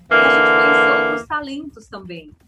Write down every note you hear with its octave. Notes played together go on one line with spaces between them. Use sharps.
D3 E3 A#3